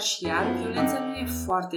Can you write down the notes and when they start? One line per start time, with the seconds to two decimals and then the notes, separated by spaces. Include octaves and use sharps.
0.25 F#2 E4 G#4
0.39 F3 F#3 B3
0.76 D3 D#4 G5 D6 E6
1.16 E2